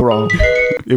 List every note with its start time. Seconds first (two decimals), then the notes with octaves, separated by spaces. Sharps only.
0.11 G#4
0.30 B6
0.39 B4 D#5 C7
0.56 C#7